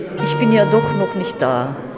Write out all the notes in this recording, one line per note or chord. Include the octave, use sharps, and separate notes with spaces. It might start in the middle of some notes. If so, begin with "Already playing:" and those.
D3 A#4